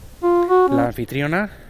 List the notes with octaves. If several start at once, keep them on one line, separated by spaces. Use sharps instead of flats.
F4
F#4
C#4